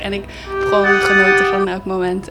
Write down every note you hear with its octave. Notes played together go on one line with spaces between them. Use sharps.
G4
F#5 D#6 A6
G4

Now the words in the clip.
En ik heb gewoon genoten van elk moment.